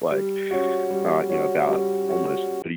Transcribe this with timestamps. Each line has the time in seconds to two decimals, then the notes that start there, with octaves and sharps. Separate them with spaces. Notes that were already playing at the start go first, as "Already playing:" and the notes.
0.11 G3
0.51 C#4 F#4
0.90 G3
1.30 C#4 F#4
1.68 G3
2.09 C#4 F#4